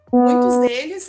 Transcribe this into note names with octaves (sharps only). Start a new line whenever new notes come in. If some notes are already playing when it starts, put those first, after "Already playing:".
B3